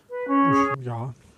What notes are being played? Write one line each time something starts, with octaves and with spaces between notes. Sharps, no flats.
B4
C#4
G#4